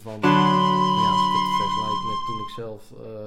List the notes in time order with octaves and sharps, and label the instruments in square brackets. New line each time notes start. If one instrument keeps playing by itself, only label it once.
[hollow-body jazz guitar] D3 F#3 D4 [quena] B5 [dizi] C6